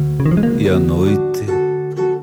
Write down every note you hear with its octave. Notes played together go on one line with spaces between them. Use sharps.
C#3
D#3
F3
G#3
A#3